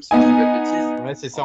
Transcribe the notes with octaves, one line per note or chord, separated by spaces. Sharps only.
B3 D#4 G#5